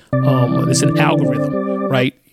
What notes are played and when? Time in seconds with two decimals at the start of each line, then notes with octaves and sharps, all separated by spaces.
0.13 C3 D5
0.48 E3
0.84 D3
1.18 C4
1.53 G3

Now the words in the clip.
um, it's an algorithm, right?